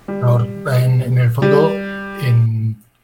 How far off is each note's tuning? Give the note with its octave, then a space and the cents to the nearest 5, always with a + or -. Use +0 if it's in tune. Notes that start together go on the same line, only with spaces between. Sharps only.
G3 +20
G3 +10